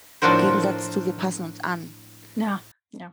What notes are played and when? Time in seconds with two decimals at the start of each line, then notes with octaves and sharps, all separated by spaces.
0.22 A2 F3 D4 F#4 A#4 C5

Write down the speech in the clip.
im Gegensatz zu wir passen uns an. Ja, ja.